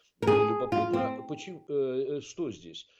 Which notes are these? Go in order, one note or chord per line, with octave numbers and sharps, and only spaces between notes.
A#4
G#4
F4
C4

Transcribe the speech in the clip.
Любопытно, почему, э, что здесь?